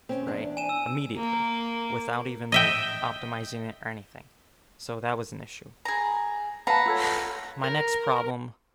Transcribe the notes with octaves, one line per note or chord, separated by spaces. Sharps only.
C4 C#4
E2 D4
G#5 D#7 E7
E6
A#3
D#5 E5 G5
G#4 A#5
B4 F5 F#5 A5 A#5
F4 A4 C#5
A#4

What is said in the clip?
right? Immediately without even like optimizing it or anything. So that was an issue. my next problem